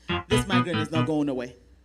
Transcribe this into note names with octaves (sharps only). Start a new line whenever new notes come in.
F2 F3
B2 B3
B2 B3
A2 A3
B2